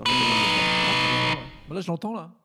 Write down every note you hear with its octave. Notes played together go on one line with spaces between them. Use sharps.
D#4 B4